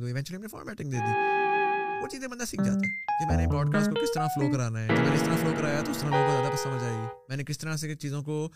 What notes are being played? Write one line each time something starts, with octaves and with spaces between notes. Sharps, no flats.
G4 G#5
G3
C7
G#5
E2
D3
G#3
A#4
F#5
D4
A1 C#3 E3 A#3 B6
G#4 B4 G5 A#5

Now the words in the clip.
دوں ایونچولی ہم نے فارمیٹنگ دے دی وہ چیزیں بندہ سیکھ جاتا ہے کہ میں نے پوڈ کاسٹ کو کس طرح فلو کرانا ہے جب میں نے اس طرح فلو کرایا تو اس طرح لوگوں کو زیادہ سمجھ آئی میں نے کس طرح سے چیزوں کو